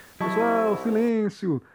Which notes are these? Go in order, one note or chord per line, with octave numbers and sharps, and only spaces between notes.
C2 F#3 E4 D#5 A5 C#6